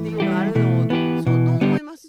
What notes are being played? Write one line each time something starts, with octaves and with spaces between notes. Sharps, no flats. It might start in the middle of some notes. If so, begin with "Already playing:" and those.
Already playing: E3 A3
G3 E4 G4
B2 E3 A3
E3 B3 G4 B4
B2 E3
D3 G3 B3 G4